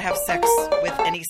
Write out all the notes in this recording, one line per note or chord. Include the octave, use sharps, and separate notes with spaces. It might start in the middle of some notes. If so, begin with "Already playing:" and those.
D5
F4
A#4
D#4
D5
C#4
A4